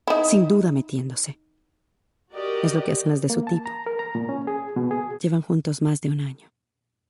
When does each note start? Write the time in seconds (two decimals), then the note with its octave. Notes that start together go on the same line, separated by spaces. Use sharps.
0.07 D#4 E4
2.34 F#4 G4 A#4 D5 D#5
3.30 A#3
3.47 A5
3.66 A#5
3.86 A#4
3.99 A#5
4.15 A#2
4.29 C#4
4.47 G#4
4.76 B2
4.91 G#4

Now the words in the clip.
sin duda metiéndose. Es lo que hacen las de su tipo. Llevan juntos más de un año.